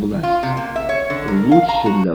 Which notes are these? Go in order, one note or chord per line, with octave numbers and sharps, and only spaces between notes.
F4
C3
A#3
E5
C#5
D3
A#4
F5
A#5
F#4